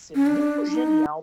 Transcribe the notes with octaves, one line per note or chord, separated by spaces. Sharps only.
C#4
D4
D#4